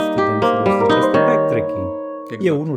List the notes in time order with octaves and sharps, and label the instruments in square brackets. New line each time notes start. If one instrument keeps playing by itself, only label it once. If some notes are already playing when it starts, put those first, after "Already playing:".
Already playing: [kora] G3 A#3 D#4
G4
[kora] A#3 [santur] C5
[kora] G3
[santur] A#4
[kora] D#4 [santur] B4
[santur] C5
[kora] D#3 [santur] C#5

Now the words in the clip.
studenților și zici, asta e backtracking. Exact. E unul